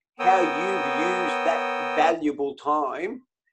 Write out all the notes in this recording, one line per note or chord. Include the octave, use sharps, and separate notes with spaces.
B3 A#4 C#5 G5 D#6 E6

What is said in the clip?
how you've used that valuable time